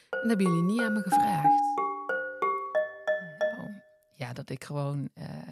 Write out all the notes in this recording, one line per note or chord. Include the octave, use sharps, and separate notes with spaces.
C5
G4
C5
D4
D4
G4
C5
G4
D#5
D#5
D#5